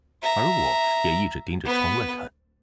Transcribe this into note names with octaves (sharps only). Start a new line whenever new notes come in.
E5 A#5
B3 B4